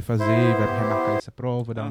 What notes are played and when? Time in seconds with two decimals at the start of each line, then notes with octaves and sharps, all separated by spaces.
0.20 E4 C5
0.35 B3
0.51 B3
0.66 G4
0.82 E4 C5
0.97 B3